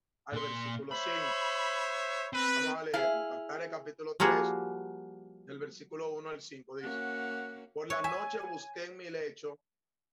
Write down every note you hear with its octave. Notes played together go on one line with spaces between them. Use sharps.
A#2 C6
C5 C#5 E5 B5
C4 B4
E4 G#4 F5
F3 G3 A#3 F#4 G#4
A#3 C#4 F#4 F#5
C#5
E5 G#5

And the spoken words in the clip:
al versículo 5. Vamos a leerlo. Cantar el capítulo 3, del versículo 1 al 5. Dice: Por la noche busqué en mi lecho